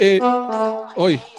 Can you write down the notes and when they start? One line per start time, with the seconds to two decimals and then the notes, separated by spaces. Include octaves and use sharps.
0.20 B3
0.49 A3